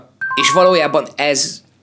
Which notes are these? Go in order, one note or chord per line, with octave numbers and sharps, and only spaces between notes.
G6
C6
C#6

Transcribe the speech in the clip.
és valójában ez